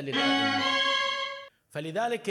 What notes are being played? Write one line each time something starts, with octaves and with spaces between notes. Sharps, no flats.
C#4 F#5
C#5 C6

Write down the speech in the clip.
للأئمة. فلذلك